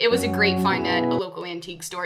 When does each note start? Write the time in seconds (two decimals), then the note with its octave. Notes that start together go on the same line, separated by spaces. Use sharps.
0.11 F#2 F#3 C#4
0.70 B2 B3 E4 G#4 B4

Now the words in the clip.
It was a great find at a local antique store.